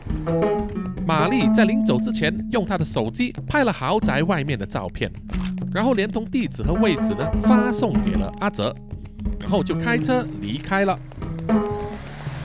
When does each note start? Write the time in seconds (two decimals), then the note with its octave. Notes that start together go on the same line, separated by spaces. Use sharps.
0.10 D#3
0.26 E3
0.42 G#3
0.59 G#3
0.75 F#3
0.97 F#3
1.19 G#3
1.40 A3
4.02 G#3
5.33 F#3
6.64 G#3
6.75 A3
6.87 G#3
6.97 A3
7.10 G#3
7.21 A3
7.33 G#3
7.44 A3
7.55 G#3
7.95 G#3
8.05 F#3
8.14 G#3
9.25 G#3
9.47 F#3
9.69 E3
9.91 D#3
11.22 E3
11.49 A3
11.54 G#3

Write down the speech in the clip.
玛丽在临走之前，用她的手机拍了豪宅外面的照片。然后连同地址和位置呢发送给了阿泽，然后就开车离开了。